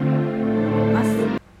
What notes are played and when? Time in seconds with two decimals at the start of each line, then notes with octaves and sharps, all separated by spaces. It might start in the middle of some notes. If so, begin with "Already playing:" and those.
Already playing: D3 A3 C4 F4
0.37 A2 A3 D4 A4 C5
1.06 D#3 G3 C4 F4 A#4